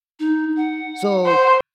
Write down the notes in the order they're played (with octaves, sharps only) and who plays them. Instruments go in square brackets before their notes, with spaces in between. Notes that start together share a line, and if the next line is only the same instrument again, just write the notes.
[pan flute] D#4
F#5
[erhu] C5